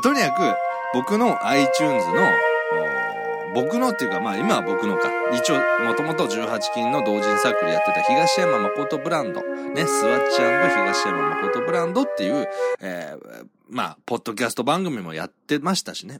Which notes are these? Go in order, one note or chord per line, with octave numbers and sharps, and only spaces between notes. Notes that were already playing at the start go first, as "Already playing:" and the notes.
Already playing: C#6
F5
C5
A#5
C#6
F5
C5
A#5
A#4
D#5
A#4
G5
A#4
D#5
A#4
G5
F4
A#4
F4
D#5
F4
A#4
F4
D#5
G#5
C5
G#4
D#5
G#5
C5
G#4
D#5
C#5
F4
C#4
G#4
C#5
F4
C#4
G#4
G4
B4
G4
D5
G4
B4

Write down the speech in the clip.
とにかく、僕の iTunes の、僕のっていうか、まあ今は僕のか。一応、もともと18金の同人サークルやってた東山誠ブランド。ね、スワッチ東山誠ブランドっていう、えー、まあ、ポッドキャスト番組もやってましたしね。